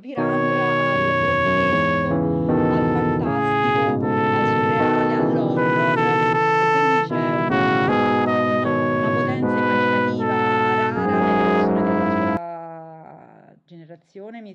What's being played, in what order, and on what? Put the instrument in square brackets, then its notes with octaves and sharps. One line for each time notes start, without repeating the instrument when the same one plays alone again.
[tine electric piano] B2 D#3 [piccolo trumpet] C#5
[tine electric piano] F#2
E2
F#2
E2 G#2
C#3 E3
[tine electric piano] B2 D#3 [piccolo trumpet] A4
[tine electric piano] A2 C#3 [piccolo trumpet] G#4
[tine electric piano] B2
C#3
G#2 B2
[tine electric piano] G#2 B2 [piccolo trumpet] A4
[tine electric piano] B2 D#3
B2 D#3
C#3 E3
[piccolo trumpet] B4
A4
A4
[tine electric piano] B2 D#3 [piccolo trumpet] E4
[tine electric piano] A2 C#3 [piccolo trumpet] F#4
[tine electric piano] G#2 B2 [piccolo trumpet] G#4
[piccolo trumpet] D#5
[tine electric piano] B2 D#3 [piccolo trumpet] C#5
[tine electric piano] A2 C#3
[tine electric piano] G#2 B2 [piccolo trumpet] B4
[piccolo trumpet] A4
[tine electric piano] F#2 [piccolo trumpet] G#4
[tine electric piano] G#2
F#2
G#2
F#2
G#2
F#2
G#2
F#2
[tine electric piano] G#2 [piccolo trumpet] E4
[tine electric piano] F#2
G#2
F#2
G#2